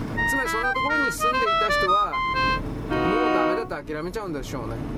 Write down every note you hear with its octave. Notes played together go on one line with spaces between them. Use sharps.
A#5
E4
G5
C6
A#4
D#5
C5
E5
D5
D#6
C6
C5
B3 D#4 F4 F#4